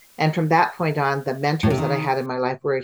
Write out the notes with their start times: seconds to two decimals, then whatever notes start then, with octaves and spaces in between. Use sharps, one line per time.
1.63 A2
1.70 C3
1.78 D#3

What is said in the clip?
And from that point on, the mentors that I had in my life were a